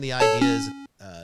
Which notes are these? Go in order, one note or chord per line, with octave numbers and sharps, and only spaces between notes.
A4 C#5 A5
C#4